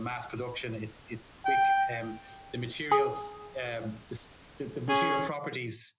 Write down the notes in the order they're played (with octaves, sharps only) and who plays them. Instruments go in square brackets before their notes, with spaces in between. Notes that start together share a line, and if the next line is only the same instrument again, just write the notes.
[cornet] G5
[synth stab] G#4
[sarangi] C#4 [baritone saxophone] G#4